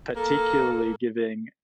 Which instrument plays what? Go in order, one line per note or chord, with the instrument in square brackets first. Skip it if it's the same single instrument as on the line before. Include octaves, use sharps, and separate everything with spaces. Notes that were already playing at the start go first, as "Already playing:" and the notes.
[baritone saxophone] A#3 [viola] A4